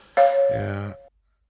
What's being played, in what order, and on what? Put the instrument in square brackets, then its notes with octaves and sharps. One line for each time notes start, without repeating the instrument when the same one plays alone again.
[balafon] C#5 F5